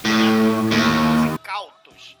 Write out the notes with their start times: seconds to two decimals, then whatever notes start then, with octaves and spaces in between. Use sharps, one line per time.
0.05 A2
0.71 D#2